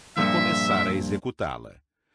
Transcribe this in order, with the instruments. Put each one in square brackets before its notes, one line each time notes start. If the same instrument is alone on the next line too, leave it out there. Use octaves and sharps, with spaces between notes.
[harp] G2 A#2 F3 [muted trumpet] E5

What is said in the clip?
e começar a executá-la.